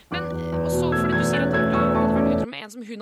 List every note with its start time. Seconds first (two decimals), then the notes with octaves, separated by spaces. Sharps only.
0.11 E2 D6 F#6
0.32 E2
0.52 E2
0.72 B2
0.92 A3 E6 G#6
1.12 E2 E6 G#6
1.33 C#4 F#6 A6
1.53 A3 E6 G#6
1.73 E2 C#6 E6
1.95 A3 A5 C#6
2.15 C#4 D5